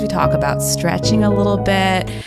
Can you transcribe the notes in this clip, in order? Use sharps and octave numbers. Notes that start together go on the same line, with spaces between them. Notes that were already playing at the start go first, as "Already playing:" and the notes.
Already playing: C#2 C#3 G#3 C#4 D#5
C#2 C#3 G#3 C#4 D#5
A1 A2 G#3 B4
B4
F#5